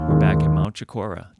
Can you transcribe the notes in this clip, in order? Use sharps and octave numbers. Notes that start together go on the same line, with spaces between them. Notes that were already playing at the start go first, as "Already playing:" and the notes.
Already playing: D#2
D#3 G#3